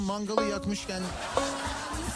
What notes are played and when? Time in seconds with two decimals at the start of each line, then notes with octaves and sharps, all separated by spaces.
0.37 C#4
1.37 C#4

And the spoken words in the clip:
mangalı yakmışken.